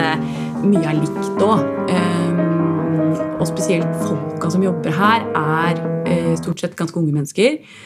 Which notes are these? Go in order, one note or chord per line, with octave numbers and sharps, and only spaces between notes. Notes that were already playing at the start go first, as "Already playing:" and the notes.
Already playing: D#2 C#3 G3
D#2
D#2
D#2
E4
G3
G3
G#2
C#4
G3
G#2
C#4
D#4
G2
E3
D#4
D#4
E3
D#4
E3
G#2
D#3
G#2
A#3
A#3
G#2
A#3
D#3
E3
E3
E2
E2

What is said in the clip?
uh, mye er likt òg. Um, og spesielt folka som jobber her, er uh, stort sett ganske unge mennesker